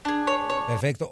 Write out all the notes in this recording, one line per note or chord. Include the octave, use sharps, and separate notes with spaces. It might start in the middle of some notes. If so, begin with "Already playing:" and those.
D4 G#4
C#5
C#5